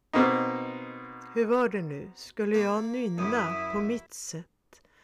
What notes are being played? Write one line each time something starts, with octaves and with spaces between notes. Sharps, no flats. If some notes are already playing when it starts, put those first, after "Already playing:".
B2 A#3 C4 D#4
A#3
F#2 E4 D#6